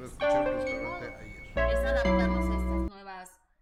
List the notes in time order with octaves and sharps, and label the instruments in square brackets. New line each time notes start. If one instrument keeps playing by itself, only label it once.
[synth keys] D4 D5 G5 C#6
C5
C#7
A#1 C#5 E5 C6
B1 F#3 E4 B5 D6 C7